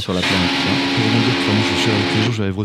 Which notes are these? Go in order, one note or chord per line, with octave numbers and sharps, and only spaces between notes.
F2 C#3